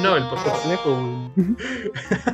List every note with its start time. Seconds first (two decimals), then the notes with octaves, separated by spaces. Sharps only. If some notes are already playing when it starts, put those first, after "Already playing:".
Already playing: A#3
0.36 F#3
0.44 G#3
0.53 A#3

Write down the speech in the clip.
Nobel, por favor. Complejo,